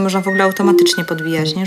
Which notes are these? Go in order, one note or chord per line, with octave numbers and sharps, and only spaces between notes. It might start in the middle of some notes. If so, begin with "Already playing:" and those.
C7
A#6
F4
F#6
D#3